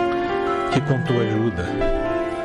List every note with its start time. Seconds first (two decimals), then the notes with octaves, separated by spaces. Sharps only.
0.17 D4
0.46 B4 E5 G5
0.76 D3 E4
0.96 E3
1.06 G4 D5
1.16 G3
1.28 B3
1.35 A3 E4
1.50 B3
1.65 D4 G4 D5
1.81 E4
1.95 D4